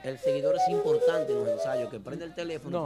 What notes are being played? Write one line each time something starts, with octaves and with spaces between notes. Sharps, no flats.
C5
C#5
F#5
G#4
A#4
B4
D#5
G#4
D5
E5
D#5